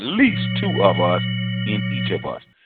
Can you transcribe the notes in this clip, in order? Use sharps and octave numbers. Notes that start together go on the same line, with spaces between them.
A#2 F#3